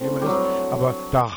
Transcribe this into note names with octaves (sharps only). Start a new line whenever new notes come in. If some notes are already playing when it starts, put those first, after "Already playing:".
Already playing: A3 C4 D4 E4
F#3 G3